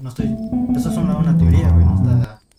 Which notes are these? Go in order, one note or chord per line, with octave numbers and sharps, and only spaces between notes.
A3
B3
B3
A3
F#3
E3
E2
F#2
E2
F#2
B2